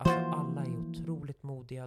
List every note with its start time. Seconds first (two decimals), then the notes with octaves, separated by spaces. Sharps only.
0.05 E3 F3 A#3 F4 F#4 C5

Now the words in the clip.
Alltså alla är otroligt modiga.